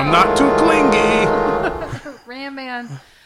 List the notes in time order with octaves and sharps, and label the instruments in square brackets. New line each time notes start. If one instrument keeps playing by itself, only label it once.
[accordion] D#3 E3 F#3 G#3 A3 F4